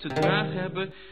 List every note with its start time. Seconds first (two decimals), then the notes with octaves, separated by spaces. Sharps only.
0.10 C3
0.16 D#3
0.22 G3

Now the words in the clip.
te dragen hebben,